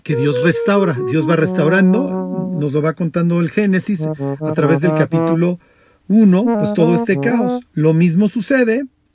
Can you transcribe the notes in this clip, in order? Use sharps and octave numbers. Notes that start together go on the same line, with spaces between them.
A#4
B4
A#4
G#4
F#4
D#4
F#3
D#3
C#3
D#3
D#3
C#3
D#3
E3
A#3
G#3
G#3
A#3
C#3
A#3
B3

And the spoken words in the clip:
Que Dios restaura, Dios va restaurando, nos lo va contando el Génesis a través del capítulo 1, pues todo este caos. Lo mismo sucede,